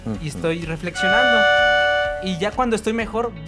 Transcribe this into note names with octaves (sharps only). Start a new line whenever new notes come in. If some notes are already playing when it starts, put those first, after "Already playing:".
D5 F#5